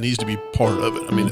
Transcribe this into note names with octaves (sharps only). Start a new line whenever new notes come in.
A4
E4 G4 B4
G3 E4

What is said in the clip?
needs to be part of it. I mean,